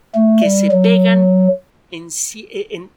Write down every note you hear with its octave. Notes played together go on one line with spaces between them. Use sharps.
A3
G3
F#3